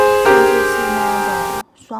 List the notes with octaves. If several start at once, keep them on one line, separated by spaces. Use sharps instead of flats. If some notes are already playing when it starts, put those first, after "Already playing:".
Already playing: G#4 C5
G4 A#4